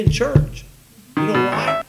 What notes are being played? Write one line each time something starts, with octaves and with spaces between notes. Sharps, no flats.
D#3
B2
G#1
E5